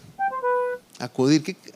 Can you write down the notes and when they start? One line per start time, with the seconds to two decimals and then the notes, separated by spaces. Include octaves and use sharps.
0.20 G5
0.31 C5
0.43 B4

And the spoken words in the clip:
acudir?